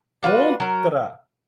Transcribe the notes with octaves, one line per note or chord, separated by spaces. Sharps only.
D4 F4 F#4 B4
F#3 A#4